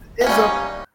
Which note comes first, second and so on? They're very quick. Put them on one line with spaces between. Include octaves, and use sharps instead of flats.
B3 A#3 C#4 G3 D#4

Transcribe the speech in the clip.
is a